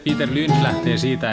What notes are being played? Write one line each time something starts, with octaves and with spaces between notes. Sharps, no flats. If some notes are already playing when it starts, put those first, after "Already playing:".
A#3
D#2
D#2 C3 D#3 F#4 G#4
B3 E4
E3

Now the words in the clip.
Peter Lynch lähtee siitä,